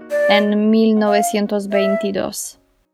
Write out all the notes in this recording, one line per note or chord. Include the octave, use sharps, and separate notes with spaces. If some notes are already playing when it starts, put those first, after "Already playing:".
D5
F5
E5